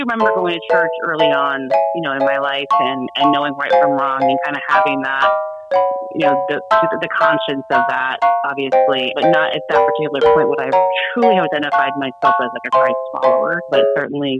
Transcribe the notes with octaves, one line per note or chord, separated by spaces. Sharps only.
A4 C#5 E5 A5 C6
B4 E5 A5
B4 E5 A5
C#5 E5 G#5
C#5 E5 G#5
F5 A5 C#6
F5 A5 C#6
C5 F5 G#5
C5 F5 G#5
D#5 G5 B5 D6 F6
D#5 G5 B5 D6 F6
C#5 F#5 B5
C#5 F#5 B5
E5 A5 C6 E6 G6
E5 A5 C6 E6 G6
F5 A#5 C#6 F#6
F5 A#5 C#6 F#6
C5 D#5 G5
C5 D#5 G5
A#4 D5 G5 B5
A#4 D5 G5 B5
C#5 F#5 A#5
C#5 F#5 A#5
F5 A5 C#6 F#6
F5 A5 C#6 F#6
C5 E5 G#5 C6
C5 E5 G#5 C6
G#4 C#5 E5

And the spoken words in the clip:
remember going to church early on, you know, in my life, and and knowing right from wrong, and kind of having that, you know, the the conscience of that obviously, but not at that particular point would I truly have identified myself as like a Christ follower, but certainly